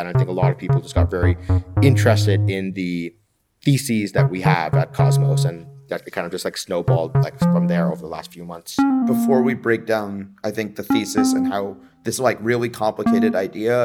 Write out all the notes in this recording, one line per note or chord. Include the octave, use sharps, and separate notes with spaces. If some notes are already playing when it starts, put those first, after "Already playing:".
C3
C#3
C#3
F2
F#2
F#2
G#2
C#3
D#3
C#3
C#3
C3
C#3
F3
C#4
C4
A#3
C#4
C4
A#3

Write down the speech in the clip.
And I think a lot of people just got very interested in the theses that we have at Cosmos. And that kind of just like snowballed like from there over the last few months. Before we break down, I think the thesis and how this like really complicated idea